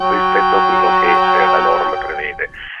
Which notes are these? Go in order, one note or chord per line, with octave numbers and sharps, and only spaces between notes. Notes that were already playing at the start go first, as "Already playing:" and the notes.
F#3 G5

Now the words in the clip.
rispetto a quello che eh, la norma prevede.